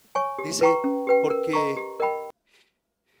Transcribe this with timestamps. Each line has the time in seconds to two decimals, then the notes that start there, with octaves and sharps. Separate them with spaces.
0.15 C#5 G#5 C#6
0.39 G4
0.61 B4 G5 A#5 C#6
0.84 C#4
1.07 G4 B4 G5
1.30 A#4
1.53 D#5 A#5 C#6
1.77 G4
2.00 A#4 D#5 G5 B5